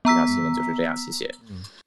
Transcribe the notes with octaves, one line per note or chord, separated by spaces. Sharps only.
B3 A#5 E6 B6